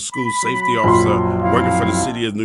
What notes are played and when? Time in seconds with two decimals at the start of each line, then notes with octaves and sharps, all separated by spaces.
0.13 B5
0.43 F#3
0.84 A#1 F#2 A#2 F3 F#3 C6
1.42 C4 E4 F5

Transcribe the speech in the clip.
school safety officer working for the city of New